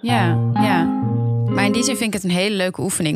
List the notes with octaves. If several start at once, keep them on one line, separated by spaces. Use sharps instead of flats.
A#2 G5
G#3 C4 G#5
A#2
G#3 C4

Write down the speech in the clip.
Ja, ja, Maar in die zin vind ik het een hele leuke oefening.